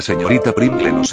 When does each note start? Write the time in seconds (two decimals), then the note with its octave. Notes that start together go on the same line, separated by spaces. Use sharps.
0.10 A4 C5
0.29 D5
0.34 A4 C5
0.59 D#4
0.72 F4
0.86 C4 D#4